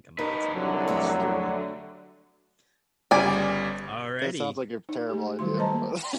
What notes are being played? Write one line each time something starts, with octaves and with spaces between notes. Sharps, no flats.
G#2 D#4 A#4 B4
C2 D3 F#3
F2 A3 C4
G1 C#3 G3 D5 G#5
D#4
A3 G4
D#3 F#3 G3 F#4 C6
A4 B4 C5 D#5 A5 A#5
A#3